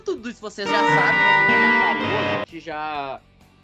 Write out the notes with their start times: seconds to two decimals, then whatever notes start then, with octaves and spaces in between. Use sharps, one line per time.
0.66 A3 D4 E4 A#4
0.87 E2 D3 C#4 B4
1.12 G3 A#4
1.49 A3 A#3 D#4
2.00 G2 C#3 C5 D#5